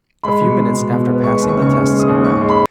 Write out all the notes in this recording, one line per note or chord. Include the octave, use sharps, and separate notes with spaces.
G#3 B5
B2
G#3
B2
B2
B3
G#3 C#6
D#2
C#6
C#3
C#6
C#3 C#6
G#3
D#6
D#2
G#2 C#6
G#3
B5